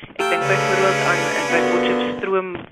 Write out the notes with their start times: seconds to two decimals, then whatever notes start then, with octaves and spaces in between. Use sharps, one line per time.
0.20 A3 G4 A4 F5 G5 A#5 E6
0.41 C#3 C#4 D4 B4
1.49 D3 B3 F4 F#4 A#4